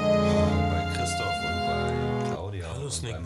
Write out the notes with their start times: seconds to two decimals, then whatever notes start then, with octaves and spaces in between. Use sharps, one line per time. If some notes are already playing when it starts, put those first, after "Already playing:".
Already playing: F2 D3 G#3 D#5
0.52 F5
1.35 B2 G#3